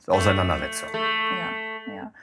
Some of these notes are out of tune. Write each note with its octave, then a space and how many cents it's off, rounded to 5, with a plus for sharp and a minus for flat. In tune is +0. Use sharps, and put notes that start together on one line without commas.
A3 +10
A3 +5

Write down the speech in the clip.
Auseinandersetzung. Ja. Ja.